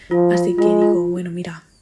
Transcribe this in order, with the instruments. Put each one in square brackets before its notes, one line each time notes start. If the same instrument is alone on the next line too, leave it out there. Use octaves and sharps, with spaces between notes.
[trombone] F3 [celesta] F4
[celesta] F4
[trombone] G#3 [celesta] F4
[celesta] F4